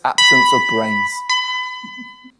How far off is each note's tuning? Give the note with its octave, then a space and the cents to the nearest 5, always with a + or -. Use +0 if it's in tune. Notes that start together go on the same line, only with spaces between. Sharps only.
B5 +0
B5 +30